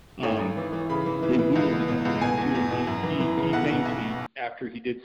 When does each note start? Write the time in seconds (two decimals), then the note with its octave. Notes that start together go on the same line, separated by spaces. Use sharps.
0.23 G#1 C#5
0.40 G#1
0.57 E3
0.73 E3
0.89 C#3 B5
1.06 E3
1.22 E3
1.39 E3
1.55 C#2
1.72 B2
1.88 B2
2.05 C#2
2.21 B2 G#5
2.37 E2
2.55 E2
2.71 B2
2.87 F#2
3.03 E3
3.20 E3
3.37 C#3
3.53 B1 F#5
3.69 B2
3.85 B1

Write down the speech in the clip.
um, and he ended up coming too, and he he he thanked me after he did